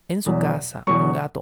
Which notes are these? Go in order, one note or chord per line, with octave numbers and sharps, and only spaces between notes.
E2 B2 F#3
E2 B2 F#3 C#6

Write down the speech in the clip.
en su casa un gato